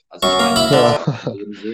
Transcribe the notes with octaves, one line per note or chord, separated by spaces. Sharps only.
F#2 C#6
A#3
E4 B5
D3